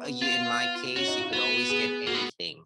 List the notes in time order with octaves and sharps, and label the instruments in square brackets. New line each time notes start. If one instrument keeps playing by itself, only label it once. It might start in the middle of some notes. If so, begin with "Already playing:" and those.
Already playing: [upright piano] B3
[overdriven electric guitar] F4
[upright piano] C#4 [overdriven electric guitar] F#4
[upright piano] D#4
F4
[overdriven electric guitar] B3 [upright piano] F#4
[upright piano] G#4
[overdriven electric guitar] A#3 [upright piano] F#4
[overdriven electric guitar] B3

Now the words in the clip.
Uh, you- in my case, you could always get anything.